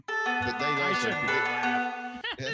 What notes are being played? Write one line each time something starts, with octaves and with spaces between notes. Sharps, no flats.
A4
B3
B3
D4
D4
B3
D4
A4 B4
B3
B3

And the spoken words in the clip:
but they'd also I shouldn't predict- even laugh. Yeah.